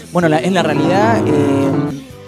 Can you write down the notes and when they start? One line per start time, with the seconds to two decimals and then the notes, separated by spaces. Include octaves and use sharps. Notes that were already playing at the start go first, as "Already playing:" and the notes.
0.22 B2
0.58 A2
0.66 B2
0.76 C#3
0.84 A2
0.93 B2
1.02 G#2
1.11 A2
1.20 B2
1.29 C#3
1.64 E3
1.73 D3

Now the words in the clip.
Bueno, la- en la realidad, eh,